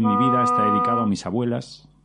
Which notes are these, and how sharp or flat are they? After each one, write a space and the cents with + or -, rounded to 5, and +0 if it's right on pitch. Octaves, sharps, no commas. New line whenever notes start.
B3 -10